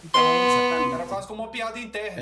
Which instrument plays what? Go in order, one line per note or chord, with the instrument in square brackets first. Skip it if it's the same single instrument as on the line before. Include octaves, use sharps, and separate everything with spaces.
[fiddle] B3 [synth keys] C6